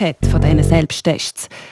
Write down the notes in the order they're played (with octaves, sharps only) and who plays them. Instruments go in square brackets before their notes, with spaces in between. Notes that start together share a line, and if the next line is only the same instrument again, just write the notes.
[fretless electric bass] F#1